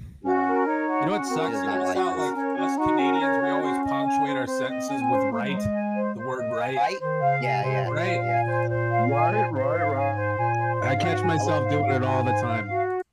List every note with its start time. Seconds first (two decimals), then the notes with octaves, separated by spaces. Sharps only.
0.25 C#4 F#4
0.46 A#4
0.67 D#4 C#5
0.89 F#4
1.10 D#4 F#4
1.20 C#4
1.30 C4 A#4
1.40 C#4
1.52 C#4 C#5
1.73 F#4
1.94 C#4 F#4
2.15 C#4 A#4
2.36 C#4 C#5
2.57 C#4 F#4
2.78 D#4 F#4
3.00 C#4 A#4
3.20 C#4 C#5
3.41 C#4 F#4
3.62 C#4 C5
3.84 D#5
4.05 G#5
4.27 C5
4.47 C4 C5
4.68 C4 D#5
4.89 C#4 G#5
5.01 C4
5.11 C#4 C5
5.32 A#3 C5
5.40 G#3
5.49 F#3
5.53 G#3 D#5
5.74 G#5
5.95 C5
6.16 C5
6.37 D#5
6.58 G#5
6.79 C5
7.00 D#3 C5
7.22 C#3 F5
7.43 C3 G#5
7.63 C3 C5
7.85 A#2 C5
8.06 F5
8.28 G#5
8.48 C5
8.70 C5
8.91 F5
9.11 G#5
9.32 C5
9.53 G#2 C5
9.64 A#2
9.75 G#2 F5
9.96 G#5
10.16 C5
10.38 A#2 G#5
10.59 C5
10.81 G#2 F5
11.01 F#4
11.22 G#5
11.44 C5
11.65 F5
11.86 F#4
12.07 G#5
12.29 C5
12.49 F5
12.70 F#4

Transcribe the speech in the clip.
no. You know what sucks? does You not notice like how this. like us Canadians, we always punctuate our sentences with right. The word right. Right? Yeah, yeah. Right. Yeah. Right, right, right. I catch Right. myself doing it all the time.